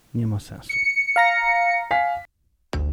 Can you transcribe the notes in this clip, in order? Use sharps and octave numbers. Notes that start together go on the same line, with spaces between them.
C#7
F5 A#5 A#6
F5 G#5 B6